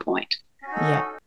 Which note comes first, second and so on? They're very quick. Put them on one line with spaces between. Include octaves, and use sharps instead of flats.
C#4 F#4 D#4 A4